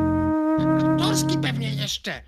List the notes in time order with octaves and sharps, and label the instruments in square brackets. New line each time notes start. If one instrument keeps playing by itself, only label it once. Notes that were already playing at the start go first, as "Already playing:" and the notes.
Already playing: [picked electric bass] F2 C3 F3 A3 [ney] D#4
[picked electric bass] C#3 F3 C4